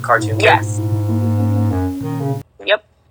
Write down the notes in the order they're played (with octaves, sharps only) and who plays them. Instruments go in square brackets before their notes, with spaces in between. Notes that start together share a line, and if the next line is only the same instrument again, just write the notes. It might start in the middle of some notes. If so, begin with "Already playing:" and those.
Already playing: [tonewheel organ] A#2
[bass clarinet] G#2 [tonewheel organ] E4
[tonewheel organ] A#2
E4
A#3
C#4
[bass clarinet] F#2 [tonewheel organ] C#4
[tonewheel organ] A#2 [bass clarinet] D#3
[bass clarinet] C#3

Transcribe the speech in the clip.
cartoon? Yes. Yep.